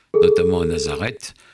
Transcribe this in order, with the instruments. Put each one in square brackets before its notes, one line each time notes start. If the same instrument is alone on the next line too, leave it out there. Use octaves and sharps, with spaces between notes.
[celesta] G#4 A4